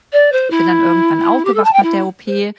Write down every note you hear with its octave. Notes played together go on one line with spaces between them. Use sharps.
D5
C5
E4
G4
A4
A5
G5
E4
C5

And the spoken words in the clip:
Bin dann irgendwann aufgewacht nach der OP.